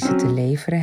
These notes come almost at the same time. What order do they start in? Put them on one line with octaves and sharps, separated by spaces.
C4 C#4 F#3